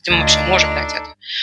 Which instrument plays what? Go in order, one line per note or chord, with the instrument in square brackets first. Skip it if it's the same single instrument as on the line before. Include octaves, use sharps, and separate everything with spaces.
[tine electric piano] D2 G#6 A6 [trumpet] D4 [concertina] D#4 A4 [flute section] F4 D#5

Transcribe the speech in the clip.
где мы вообще можем дать это.